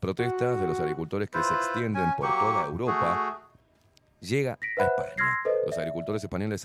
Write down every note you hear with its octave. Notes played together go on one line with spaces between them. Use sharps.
F#4
E4 F4 B4 C5
C#4 G#5
F#3 A#3 G4 C#6
A3 F#4 G#4
A#6 B6 D7
B4 C5 E5 F#5 B5 F#6
C#5
C6 E6 F6 G#6 A#6 C7
A4 B4 C5 D#5
D5 E5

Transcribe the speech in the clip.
protestas de los agricultores que se extienden por toda Europa llega a España. Los agricultores españoles